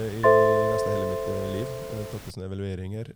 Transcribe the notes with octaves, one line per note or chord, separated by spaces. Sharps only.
A4 C5 E5 C6 A6